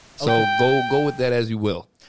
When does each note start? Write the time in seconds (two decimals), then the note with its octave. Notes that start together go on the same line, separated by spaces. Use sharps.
0.28 G5